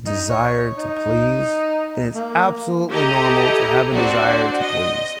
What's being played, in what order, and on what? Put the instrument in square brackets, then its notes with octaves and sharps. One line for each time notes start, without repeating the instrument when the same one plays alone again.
[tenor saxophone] D#4
C#5
D#4
A#3
[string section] E4 G4 A4 D#5 A#5
C4 D4 F#4 D5
D#5